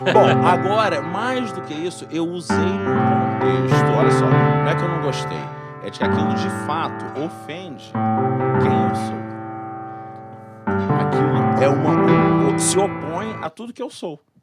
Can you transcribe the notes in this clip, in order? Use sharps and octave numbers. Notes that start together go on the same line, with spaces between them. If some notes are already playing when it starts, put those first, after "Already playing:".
Already playing: C3
C3
A2
G2
C3
A2
C3
D3
C3
D3
G2
A2
A2
C3
C3
G2
A2
G2
D3
C3
A2
C3
E3
G3
E3
G3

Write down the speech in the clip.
Bom, agora, mais do que isso, eu usei num contexto. Olha só, não é que eu não gostei, é de que aquilo de fato ofende quem eu sou. Aquilo é uma op- se opõe a tudo que eu sou.